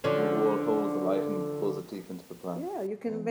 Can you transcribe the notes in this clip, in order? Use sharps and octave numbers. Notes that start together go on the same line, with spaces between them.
D3 F3 C#4